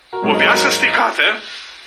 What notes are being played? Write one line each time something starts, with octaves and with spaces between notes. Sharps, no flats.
F#4 A#4
G#1 G#2 F#3 G#4 C#5
A#4 D#5
G#4 C#5
F#4 A#4